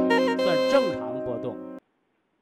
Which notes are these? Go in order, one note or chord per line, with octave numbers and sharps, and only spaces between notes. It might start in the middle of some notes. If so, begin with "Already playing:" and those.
Already playing: F#3 C4 D#4
A#4
C5
A#4
C5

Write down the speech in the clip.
算正常波动。